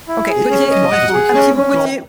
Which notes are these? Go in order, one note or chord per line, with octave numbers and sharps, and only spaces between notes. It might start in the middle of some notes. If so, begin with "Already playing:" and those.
E4
G#4
C#4
D#5
F#5
G#4
C#4
C#4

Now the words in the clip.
Ok, Gauthier, un petit mot, Gauthier.